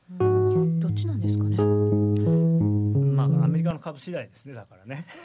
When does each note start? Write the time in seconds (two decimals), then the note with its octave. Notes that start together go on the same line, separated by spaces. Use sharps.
0.20 G#2 F#4
0.55 E3
0.89 G#2
1.23 G#2
1.58 G#2 G#4
1.92 G#2
2.27 E3
2.61 G#2
2.95 C#3
3.29 E3